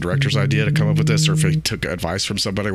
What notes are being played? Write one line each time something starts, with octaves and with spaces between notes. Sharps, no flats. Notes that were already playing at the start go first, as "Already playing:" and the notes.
C#3
C#3
D3
D3
D#3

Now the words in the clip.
director's idea to come up with this or if he took advice from somebody or